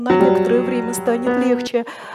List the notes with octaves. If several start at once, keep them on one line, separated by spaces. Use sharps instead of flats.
F#3
G3
B3